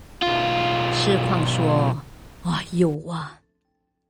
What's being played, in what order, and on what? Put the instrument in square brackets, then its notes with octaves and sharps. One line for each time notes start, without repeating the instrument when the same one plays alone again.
[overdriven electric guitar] B1 F4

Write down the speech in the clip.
诗旷说：“啊，有啊。”